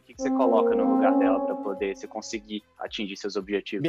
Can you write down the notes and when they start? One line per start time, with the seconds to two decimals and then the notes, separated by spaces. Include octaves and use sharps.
0.20 C4
0.48 A#3
0.77 C4
1.05 C#4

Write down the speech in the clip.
O que, que você coloca no lugar dela para poder você conseguir atingir seus objetivos?